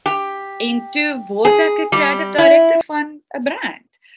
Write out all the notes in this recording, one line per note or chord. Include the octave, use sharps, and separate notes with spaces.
G4
G#4
G3
E4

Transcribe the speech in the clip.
en toe word ek 'n creative director van 'n brand.